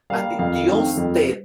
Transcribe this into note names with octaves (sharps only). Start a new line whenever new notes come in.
G3 A#3 F5
F2 F5
D#3 A3 C4
F2